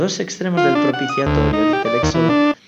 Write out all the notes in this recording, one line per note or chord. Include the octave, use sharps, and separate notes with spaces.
F4
D4
F#5
D#6
D2
D#4
G4
D5
D#2
E3
D4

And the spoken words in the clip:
dos extremos del propiciatorio, dice el Éxodo